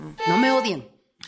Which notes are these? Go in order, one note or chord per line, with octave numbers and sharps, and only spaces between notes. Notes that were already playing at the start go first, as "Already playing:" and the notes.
A4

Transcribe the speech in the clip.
No me odien.